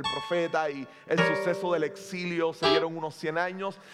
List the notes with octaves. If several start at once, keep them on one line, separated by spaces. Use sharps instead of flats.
A5 C#6
G3 A#4 C#5
E4 G4 G#4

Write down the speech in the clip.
el profeta y el suceso del exilio se dieron unos 100 años.